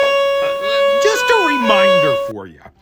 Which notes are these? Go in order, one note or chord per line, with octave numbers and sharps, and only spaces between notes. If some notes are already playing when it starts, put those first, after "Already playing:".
Already playing: C#5
C#5
B4
C#5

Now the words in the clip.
Uh, just a reminder for you.